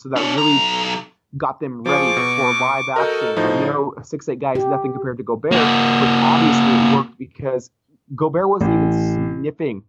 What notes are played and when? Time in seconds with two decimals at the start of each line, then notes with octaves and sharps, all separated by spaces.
0.16 D4 C#5
0.38 B1 A#5
1.86 F3 F4 G#4 C#6 D6
2.17 B2
2.96 F#4 A4 A#4 D#5 G6
3.36 A2 F3 D#4
4.55 G4
5.51 A#3 F#4
8.61 A1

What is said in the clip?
so that really got them ready for live action. I know a six eight guy is nothing compared to Gobert, but obviously it worked because Gobert wasn't even sniffing